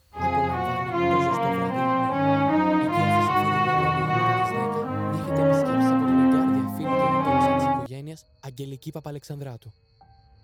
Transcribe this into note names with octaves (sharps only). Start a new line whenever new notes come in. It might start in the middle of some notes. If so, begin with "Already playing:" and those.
F2 C3 F3 G#4
A#2 F3 F#4
F#2 C#3 F3 F4
F#2 F3 A#3
A#2 F3 C4
G#2 D#3 C#4
F#2 F3 D#4
G#2 D#3 F4
G#2 D#3 F#4
F2 D#3
A#2 F3 F#4
G#2 D#3 A#3
G#2 D#3 C4
F2 D#3 C#4
A#2 F3 C4
F2 C3 F3 C4
G#2 F3
F#2 D#3 C4
F2 C3 D#3 C#4